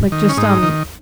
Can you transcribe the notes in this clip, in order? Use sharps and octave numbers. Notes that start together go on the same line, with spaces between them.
D#3
C#4
G#2 D#4
D#3